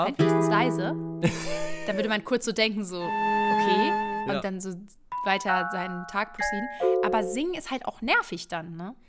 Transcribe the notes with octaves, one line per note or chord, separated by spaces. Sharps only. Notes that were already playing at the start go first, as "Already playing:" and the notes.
E3 G4 G#4 B4
G#3 A5
B5
F5 G#5 C#6 E6 F#6 G6
D5 G#5 G#6 A#6 C7
F#4 A4 C5 F5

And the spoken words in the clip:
ist halt wenigstens leise. dann würde man kurz so denken, so, okay. Und Ja. dann so weiter seinen Tag proceeden. Aber singen ist halt auch nervig dann, ne?